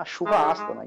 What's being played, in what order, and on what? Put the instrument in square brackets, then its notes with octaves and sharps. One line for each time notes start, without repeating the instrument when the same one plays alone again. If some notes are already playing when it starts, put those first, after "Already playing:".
[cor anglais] G#3 [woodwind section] A3 D#4 G#4
[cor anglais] F#3
G#3